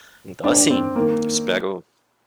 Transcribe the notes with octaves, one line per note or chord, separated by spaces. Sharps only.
D4
C4
D#3 A#3